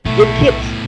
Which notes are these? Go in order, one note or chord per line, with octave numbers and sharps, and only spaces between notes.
B1 A2 A3 B3